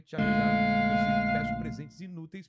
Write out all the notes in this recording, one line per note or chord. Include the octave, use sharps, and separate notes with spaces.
A#1 D3 G#3 A3 F5